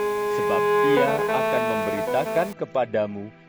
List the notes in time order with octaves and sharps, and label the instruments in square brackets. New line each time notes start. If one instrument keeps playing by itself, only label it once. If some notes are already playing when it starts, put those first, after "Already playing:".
Already playing: [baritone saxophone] G#3
B3
A3
G#3
A3
A3
B3
A3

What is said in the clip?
sebab ia akan memberitakan kepadamu